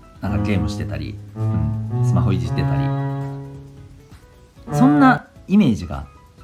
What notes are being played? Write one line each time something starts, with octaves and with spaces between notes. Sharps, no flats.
G#2
A2
B2
C#3
D3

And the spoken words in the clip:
なんかゲームしてたり、うん、スマホいじってたり。そんなイメージが